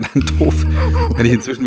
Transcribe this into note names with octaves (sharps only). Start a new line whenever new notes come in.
D#2